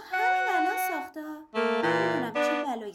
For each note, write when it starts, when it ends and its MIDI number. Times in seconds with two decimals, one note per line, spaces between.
0.13 1.07 66
0.13 1.07 78
1.55 1.81 57
1.55 1.81 58
1.82 2.25 46
1.82 2.25 52
2.35 2.60 59
2.35 2.60 62